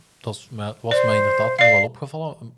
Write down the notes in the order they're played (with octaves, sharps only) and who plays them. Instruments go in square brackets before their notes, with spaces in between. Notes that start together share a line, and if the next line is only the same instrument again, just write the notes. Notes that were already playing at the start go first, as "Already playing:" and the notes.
[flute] C5 [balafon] D5
[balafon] D5 F5 [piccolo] C7